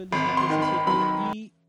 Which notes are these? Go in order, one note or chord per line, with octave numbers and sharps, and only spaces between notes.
G#1 B5
C6
D#3
B5
F#3 B5